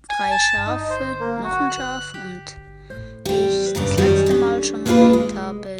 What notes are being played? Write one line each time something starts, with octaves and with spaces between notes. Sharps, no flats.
G#5
A5
D#4
C5
A#3
F#4
F#6
G3 C4
G2 C#3 D5 A#5
F#2 D#3 G3 C#5 D#5 G#5
D3 C#4
A#3 B3 D4 F4 G#4 B4
G#3